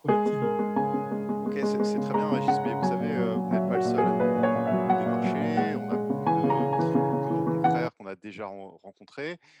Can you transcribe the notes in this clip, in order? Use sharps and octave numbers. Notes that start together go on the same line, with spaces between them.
G#3 G#4
G#3
G#3 A#4
G#3
C#3 G#5
C#3
G#3
G#3
G#3
G#3
G#3
C#3
G#3 A#5
C#3
C#3 F#5
C#3
F#3 G#5
A#2
F#3
F#3
F#3 E5
F#3
F#4
A#2
G#4
F#3
A#2 B4
A#2
C#5
A#2
E5
F#3
F#3 F#5
A#2
F#3
A#2
G#3 F#5
G#3
G#3
C#3
E3 G#5
C#3
A#5
C#3
G#5
E3
C#3
C#3
E3
E3
E3 F#5